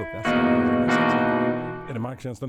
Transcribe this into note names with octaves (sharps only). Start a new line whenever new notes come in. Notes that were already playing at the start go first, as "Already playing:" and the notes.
Already playing: E4
E2 B2 A#3 D#4 F#4
E2 B2 A#3 D#4 F#4